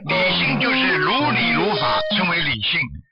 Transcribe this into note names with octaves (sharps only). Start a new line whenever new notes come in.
C#5
F2
D2
C4
F#4
C6
B2
A#3
G#4
D#5
G#3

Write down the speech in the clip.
理性就是如理如法，称为理性。